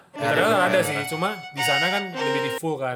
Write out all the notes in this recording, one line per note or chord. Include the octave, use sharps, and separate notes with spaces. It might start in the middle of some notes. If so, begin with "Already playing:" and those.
D4
F#5
F#5 A#5
C4 A#4